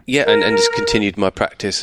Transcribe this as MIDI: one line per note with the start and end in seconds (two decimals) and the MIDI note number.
0.25 0.99 70